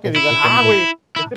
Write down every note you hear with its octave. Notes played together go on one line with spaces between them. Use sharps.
E4
E4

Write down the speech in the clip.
que digan, quejen ah, güey, este